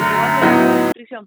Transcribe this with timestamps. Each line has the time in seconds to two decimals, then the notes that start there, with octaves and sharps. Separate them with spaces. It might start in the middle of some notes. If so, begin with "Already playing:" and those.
Already playing: F#2 D3 F#3 A3
0.42 A2 F#3 B3 D#4